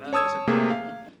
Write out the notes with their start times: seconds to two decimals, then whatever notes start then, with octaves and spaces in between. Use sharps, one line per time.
0.13 C#5 A5 D#6 E6 G#6
0.47 C3 A3 A#3 G#4
0.70 F5